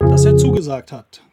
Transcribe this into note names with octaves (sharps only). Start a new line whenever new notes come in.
F2 C#3 F3 G#4